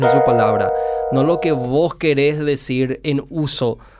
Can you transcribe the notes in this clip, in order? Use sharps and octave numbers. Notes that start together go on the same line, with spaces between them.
A#4 B4 D#5 F5 F#5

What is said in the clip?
de su palabra, no lo que vos querés decir en uso